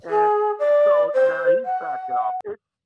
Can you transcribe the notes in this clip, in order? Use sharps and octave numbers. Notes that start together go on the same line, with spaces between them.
G#4
D5
C5
F#5